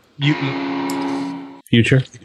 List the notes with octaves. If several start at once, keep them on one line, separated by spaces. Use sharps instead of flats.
F2 C#3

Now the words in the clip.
Mutant? Future.